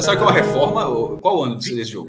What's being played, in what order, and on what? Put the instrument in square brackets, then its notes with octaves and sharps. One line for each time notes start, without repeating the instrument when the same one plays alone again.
[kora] D#3
B2
C3
B3
G#3